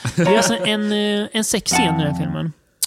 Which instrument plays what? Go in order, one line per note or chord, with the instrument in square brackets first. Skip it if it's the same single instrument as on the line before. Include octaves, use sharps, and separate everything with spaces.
[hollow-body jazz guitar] F4 C#5 A#5
F2 F#5 A5